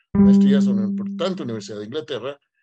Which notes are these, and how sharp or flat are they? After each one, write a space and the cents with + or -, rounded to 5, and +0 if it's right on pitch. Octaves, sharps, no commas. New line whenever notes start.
G3 +20